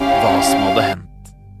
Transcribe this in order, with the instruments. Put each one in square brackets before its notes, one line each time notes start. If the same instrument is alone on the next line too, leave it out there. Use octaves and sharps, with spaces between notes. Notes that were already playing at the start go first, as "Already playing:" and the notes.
Already playing: [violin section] C#4 E4 G4 F5